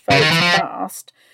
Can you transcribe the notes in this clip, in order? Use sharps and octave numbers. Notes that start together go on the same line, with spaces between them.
C#3
D#3
E3
F3